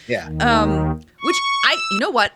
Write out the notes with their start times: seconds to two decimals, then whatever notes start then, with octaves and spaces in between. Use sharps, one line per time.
0.23 D#2 D#3
1.21 C#6
1.69 E6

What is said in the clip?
Yeah. Um, which I you know what?